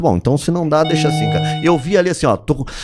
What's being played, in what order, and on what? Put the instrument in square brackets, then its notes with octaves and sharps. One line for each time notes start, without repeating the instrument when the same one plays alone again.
[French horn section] D#3 [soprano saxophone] F#5